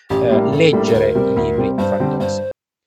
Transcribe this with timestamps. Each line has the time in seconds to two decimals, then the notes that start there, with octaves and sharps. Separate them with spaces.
0.10 A1 G4
0.31 A2 G3 A#3 D4
0.52 A1 A4
0.73 A2 G3 A#3 D4
0.87 A4
0.93 D2 A#4
1.15 C3 G3 C4
1.36 D2
1.57 C3 G3 C4
1.78 G2 C5
2.00 D3 G3 C4
2.20 G2 C5